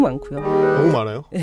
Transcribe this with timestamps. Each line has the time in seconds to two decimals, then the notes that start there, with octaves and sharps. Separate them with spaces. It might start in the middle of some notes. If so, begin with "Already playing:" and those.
Already playing: G#4
0.37 D#2 D#3 G3 G#4
0.45 G4
0.54 G#4
0.63 B4
0.77 C5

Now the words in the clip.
많고요. 너무 많아요.